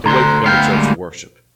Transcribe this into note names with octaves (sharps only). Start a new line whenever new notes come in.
D2 D3 A#5 C6
D2 B3 F5 G5 G6
G3 G#3 A#3